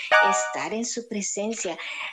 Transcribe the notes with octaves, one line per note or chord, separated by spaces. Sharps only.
D#5 F#5 G#5 A#5 D6 F#6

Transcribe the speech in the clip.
estar en su presencia.